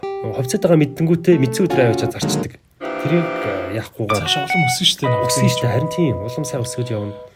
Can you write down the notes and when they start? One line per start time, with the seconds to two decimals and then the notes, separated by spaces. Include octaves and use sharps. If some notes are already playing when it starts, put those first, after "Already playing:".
0.03 G4
1.32 A3
1.70 A2 C#3 C#4 F4 F#4 G#5
2.22 A#2 D3 D#3 F#3 G#3 A#3
2.82 A#2 E3 F3 D4 G4
4.10 D6
4.26 F#4
4.50 F#5
5.04 B4 D#5 B5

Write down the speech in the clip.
хувьцаатайгаа мэддэнгүүтээ мэдсэн өдрөө аваачаа зарчдаг. Тэрийг яахгүйгээр цааш улам өсөн шүү дээ. Өсөн шүү дээ. Харин тийм улам сайн өсгөж явна.